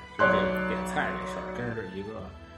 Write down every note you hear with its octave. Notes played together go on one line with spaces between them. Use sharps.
B1 C#5 D5 C6 F#6